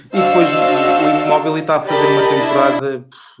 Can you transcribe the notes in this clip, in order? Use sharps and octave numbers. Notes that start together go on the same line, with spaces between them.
D4 F#4 C5 D#5 F5 E6
G4 A#4 D5 D#5 A5 B5
D4 E4